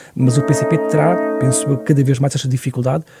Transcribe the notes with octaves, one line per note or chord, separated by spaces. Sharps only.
A3 C#4 D#4